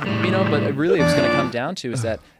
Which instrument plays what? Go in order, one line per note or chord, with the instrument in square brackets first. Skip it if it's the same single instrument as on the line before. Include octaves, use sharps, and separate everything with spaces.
[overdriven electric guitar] A2 G3
[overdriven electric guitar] E2 [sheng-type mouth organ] D4 D5 D6
[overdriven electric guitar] D#2 F3